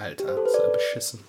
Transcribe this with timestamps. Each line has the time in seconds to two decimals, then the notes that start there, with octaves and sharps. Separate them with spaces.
0.20 G4
0.28 C5
0.37 A4
0.45 B4
0.54 D5